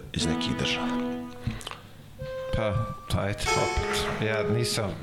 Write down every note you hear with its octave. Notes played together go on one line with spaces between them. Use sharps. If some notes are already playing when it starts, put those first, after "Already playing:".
E3 B3
C5
D6
D#5
F4 F#4 A4 G#5
G#3 G#4